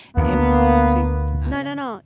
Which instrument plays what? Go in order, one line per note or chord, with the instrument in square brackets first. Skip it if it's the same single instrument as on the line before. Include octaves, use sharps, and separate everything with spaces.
[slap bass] D2 [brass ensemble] A#3 B3